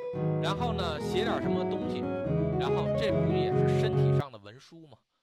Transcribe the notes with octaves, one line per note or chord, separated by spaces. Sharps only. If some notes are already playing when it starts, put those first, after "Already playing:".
Already playing: B4
G#2 D#3 F#3
E2 B2 G#3
E2 B2 G#3 A#4
F#4
E4
G#2 F#3 E4
E4
D#4
G#2 F#3 B3
C#4
E2 C#3 E3 G#3 D#4
E4
F#4
E2 C#3 E3 G#3 G#4
D#5
C#5
F#2 C#3 E3 G#3 E4
E4
F#4
F#2 C#3 E3 G#3
F#2 C#3 G#3